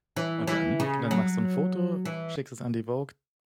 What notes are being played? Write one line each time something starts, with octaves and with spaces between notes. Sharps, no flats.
E3
E3
C#3
F#3
E3